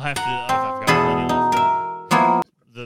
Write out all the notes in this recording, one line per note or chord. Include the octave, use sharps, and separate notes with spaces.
F#5 A#5
C4
E2 B2 B3 G#4 A4 B5
D#4
A#4 E5
F3 A#3 B3 E4